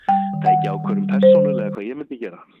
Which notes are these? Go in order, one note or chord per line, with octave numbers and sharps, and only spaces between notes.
G3 G5
D#3
F#5
D#3
G3
G3
C5
D#3